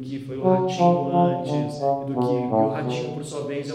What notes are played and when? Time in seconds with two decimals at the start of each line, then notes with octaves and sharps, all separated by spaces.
0.43 F#3
0.78 F3
1.12 F3
1.47 D3
1.80 C#3
2.16 B2
2.50 A2
2.84 B2